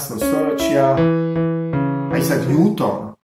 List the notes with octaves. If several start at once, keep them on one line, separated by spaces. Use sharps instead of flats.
C#4
E4
E3
E3
C#3
E3
F#3